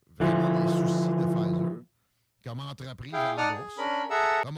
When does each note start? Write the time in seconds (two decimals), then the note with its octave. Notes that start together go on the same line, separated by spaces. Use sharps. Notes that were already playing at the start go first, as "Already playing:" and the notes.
0.20 D3 E3 F3
3.13 E4 G#4 F5 G5
3.37 D#4 D5 F#5 A5 D#6 F6
3.53 G#4
3.78 C#4 D4 A#4 B5
4.10 G#4 A4 E5 F#5 A#5 E6